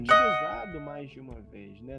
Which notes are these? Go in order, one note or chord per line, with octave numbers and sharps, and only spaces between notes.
D#5 F#5